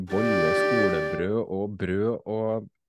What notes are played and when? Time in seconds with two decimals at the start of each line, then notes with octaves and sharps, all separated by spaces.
0.12 G4 D5